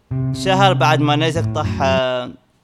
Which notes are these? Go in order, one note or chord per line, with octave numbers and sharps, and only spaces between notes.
C3
C3
A2
F#2